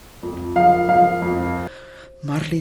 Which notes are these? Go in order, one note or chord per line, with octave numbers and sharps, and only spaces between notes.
F2
F3 F5
F3 F5
F2